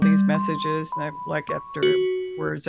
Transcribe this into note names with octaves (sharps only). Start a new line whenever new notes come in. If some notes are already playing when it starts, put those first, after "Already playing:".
G3
C6
B5
C#6
F#4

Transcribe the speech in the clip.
these messages and i'm like afterwards